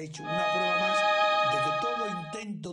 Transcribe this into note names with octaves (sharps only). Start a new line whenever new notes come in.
D#5 G#5